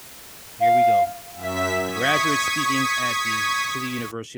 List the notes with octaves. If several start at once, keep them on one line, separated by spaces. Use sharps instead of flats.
F5
F#2 E5 B6
C#6 D#6 G#6 B6